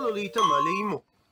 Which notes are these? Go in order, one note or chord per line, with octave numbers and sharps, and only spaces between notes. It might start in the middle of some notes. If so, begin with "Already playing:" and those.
Already playing: A#4 D5
C#6
C6